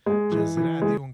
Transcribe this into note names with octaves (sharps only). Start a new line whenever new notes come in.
G#3
E3
E3
G#3